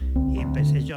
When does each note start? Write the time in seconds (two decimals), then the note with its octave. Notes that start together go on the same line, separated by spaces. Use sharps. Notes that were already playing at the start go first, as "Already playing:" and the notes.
Already playing: C2
0.16 D2 C4
0.37 D2
0.58 D3